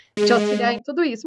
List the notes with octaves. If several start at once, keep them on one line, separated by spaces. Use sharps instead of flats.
G#3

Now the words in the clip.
te auxiliar em tudo isso.